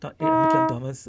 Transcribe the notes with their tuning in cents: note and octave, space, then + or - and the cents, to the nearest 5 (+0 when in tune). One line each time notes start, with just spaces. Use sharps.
D#4 +45